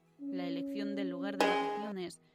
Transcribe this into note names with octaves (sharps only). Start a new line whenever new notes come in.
C#4
G#3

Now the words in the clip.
la elección del lugar de vacaciones,